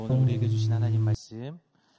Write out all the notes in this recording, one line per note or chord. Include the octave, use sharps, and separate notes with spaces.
C3
A2